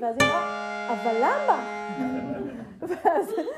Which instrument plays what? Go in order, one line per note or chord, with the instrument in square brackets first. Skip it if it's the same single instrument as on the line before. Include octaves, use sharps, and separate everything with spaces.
[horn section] G#3 F5 [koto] D5